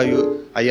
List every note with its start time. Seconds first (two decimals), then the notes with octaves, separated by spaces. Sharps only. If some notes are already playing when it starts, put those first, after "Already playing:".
0.04 D4
0.08 A4
0.11 F4
0.15 G#4